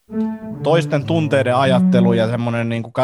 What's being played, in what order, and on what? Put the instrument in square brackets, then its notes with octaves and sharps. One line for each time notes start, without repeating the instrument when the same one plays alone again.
[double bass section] A3
D3
A2
F#3